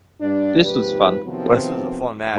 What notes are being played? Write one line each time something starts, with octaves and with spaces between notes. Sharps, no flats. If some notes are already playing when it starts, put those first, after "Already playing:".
G2 D4
D#2 G#2 C3 F3 G4 B4
C3 D#3 F3 F#3 B3 C4